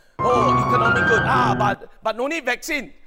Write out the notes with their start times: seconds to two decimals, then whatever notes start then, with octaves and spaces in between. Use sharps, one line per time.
0.19 C#2 C6
0.30 D6
0.35 B2
0.41 C#6
0.52 C2 C#6
0.62 C#6
0.69 A#2
0.74 D#6
0.85 F#2 F6
0.96 G6
1.01 D#3
1.07 G6
1.17 C2 F#6
1.34 B2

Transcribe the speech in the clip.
oh, economy good. Ah, but but no need vaccine.